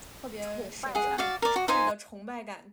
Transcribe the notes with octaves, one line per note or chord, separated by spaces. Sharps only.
G#4 F#5
F#4 D5 F5
A#4 D5
F#4
D#4 F4 C5 G#5